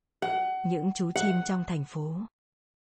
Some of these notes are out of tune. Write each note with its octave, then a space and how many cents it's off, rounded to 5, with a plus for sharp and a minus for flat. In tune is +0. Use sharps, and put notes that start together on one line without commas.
F#5 +25
F#5 +5